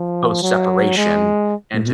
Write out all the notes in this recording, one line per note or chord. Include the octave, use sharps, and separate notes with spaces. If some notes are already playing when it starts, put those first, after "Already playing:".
Already playing: F3
F#3
G#3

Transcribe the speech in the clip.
post separation. And mm-hmm.